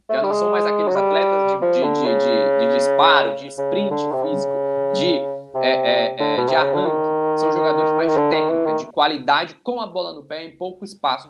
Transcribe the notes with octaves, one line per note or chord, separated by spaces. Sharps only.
A3
G3
G#3
F#3
G3
F3
D3
C#3
C#3
D3
C3
C#3
C3
D3
B2
C3
C#3
D3
D#3
E3
D#3
D3
D#3
E3
D#3